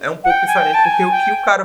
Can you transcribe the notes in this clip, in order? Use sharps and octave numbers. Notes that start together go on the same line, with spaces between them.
F#5
G5
G#5
G5
A5
G#5
G5